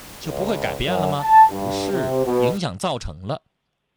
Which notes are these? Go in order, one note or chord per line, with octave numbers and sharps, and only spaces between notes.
C#2
F#2
A5
G2
C3
B2